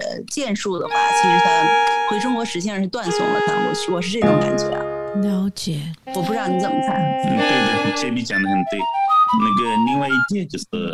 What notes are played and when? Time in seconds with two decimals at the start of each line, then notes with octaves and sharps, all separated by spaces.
0.88 A#4 G#5
3.05 G#4 A#4 G#5
4.22 C#2 G#3 F4 G#4 D#5 D#6
6.07 C4
7.37 D4 A#4 G#5
8.32 A6
8.46 G5
8.66 E5
8.80 A#5
8.93 G5
9.09 D#6
9.28 B5
9.40 D6
9.65 A#5
9.87 G#5
10.10 F6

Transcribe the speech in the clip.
建树的话，其实他回中国实际上是断送了他。我我是这种感觉啊。了解，我不知道你怎么看。嗯，对的杰比讲的很对。那个另外一点就是